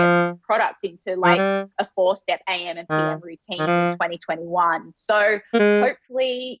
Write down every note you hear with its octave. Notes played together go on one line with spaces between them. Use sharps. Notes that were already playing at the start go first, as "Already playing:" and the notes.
Already playing: F3
F3
G3
D#3
D#3
F3
A#3
G#3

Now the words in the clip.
its products into like a four step AM and PM routine in 2021. So hopefully,